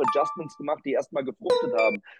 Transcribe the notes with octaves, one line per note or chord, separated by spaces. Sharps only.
A5 D6
A#4 B4
D7